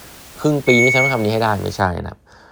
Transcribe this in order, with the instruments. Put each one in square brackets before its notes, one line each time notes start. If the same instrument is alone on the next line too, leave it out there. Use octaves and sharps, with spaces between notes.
[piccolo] C#7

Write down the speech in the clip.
ครึ่งปีนี้ฉันต้องทำนี้ให้ได้ไม่ใช่นะครับ